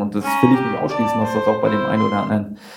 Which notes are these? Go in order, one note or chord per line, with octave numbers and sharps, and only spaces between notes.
C#4 A#5
G4
D5 A5
C5
E4 C5
C6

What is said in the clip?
Und das will ich nicht ausschließen, dass das auch bei dem einen oder anderen,